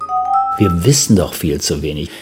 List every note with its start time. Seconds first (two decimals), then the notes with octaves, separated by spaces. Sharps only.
0.01 D#6
0.09 F#5
0.17 D#6
0.25 G5
0.34 E6